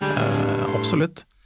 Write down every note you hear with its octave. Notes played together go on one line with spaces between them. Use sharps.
D3 G3 G#3
G2
A2 C6